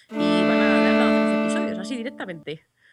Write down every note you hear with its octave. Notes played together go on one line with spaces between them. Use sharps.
A3 D4